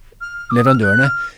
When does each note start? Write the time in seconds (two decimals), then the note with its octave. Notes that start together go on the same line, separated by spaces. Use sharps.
0.21 F6
0.50 D6
0.58 D#6
0.66 E6
0.74 F6
0.83 F#6
1.03 F6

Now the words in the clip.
leverandørene.